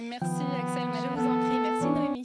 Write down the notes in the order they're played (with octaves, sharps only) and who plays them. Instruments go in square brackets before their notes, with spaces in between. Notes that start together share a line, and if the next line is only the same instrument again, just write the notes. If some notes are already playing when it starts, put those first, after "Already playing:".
[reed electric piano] D#3 F3 G5 [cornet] B3
[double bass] B3 [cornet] A4
[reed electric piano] E3 B3 [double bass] C#4 D4